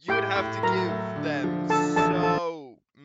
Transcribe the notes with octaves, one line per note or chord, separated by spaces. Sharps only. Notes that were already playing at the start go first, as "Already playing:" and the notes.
A2 G4 G5
A2
F#3 A#4 A#5
A3
D3
F3
D3 A4 A5
A1 A4 A5
A4 A5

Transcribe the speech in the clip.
you would have to give them so